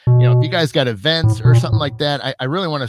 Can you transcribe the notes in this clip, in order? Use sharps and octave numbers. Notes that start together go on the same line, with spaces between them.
B2
A2
B2
A#2
A2